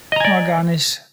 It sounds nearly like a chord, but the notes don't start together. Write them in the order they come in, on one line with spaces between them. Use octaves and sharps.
D#5 A#5 G#5 D5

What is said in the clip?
organisch.